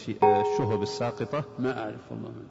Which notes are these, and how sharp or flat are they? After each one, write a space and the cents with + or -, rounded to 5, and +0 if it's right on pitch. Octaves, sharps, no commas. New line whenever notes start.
G#4 +0 F#5 +45 A#5 +0